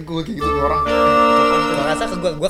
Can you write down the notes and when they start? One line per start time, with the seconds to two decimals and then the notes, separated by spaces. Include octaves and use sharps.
0.40 D2 A4 D6
0.86 A#3 D4 A#4 C5 D5 E6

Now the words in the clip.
gue kayak gitu ke orang eh itu apaan tadi? Kalau salah ke gue gue